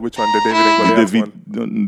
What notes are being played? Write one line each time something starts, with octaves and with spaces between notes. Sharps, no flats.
A#5
E4